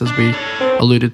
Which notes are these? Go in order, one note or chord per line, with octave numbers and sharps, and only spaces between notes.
D4
A4 C#5
C4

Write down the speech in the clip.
as we alluded